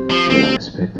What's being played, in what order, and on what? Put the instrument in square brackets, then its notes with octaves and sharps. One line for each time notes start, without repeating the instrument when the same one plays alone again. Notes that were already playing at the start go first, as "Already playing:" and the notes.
Already playing: [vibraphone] C4 G4 C5
[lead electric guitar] F3
C4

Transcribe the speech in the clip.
je la respecte,